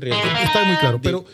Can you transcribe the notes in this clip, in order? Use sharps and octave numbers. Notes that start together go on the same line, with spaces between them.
G#3
E3
A#3
D#4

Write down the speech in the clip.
riesgo. Está muy claro, pero